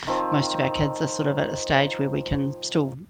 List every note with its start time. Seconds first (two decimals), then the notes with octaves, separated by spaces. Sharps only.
0.07 D#3 F3 C4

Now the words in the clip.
most of our kids are sort of at a stage where we can still